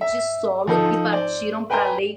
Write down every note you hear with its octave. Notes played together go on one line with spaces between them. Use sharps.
E5
F3 D#4 A4
C5 D5
B4 G5 G#5 A#5 C6